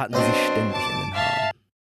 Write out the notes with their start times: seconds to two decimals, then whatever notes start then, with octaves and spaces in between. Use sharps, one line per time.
0.13 B1 C4 D4 C5 D#5
0.71 A5 D6
1.14 E5 F5 A5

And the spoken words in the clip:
hatten die sich ständig in den Haaren.